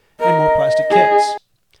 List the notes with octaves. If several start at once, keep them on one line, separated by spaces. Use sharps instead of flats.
A#4 D#5
G#4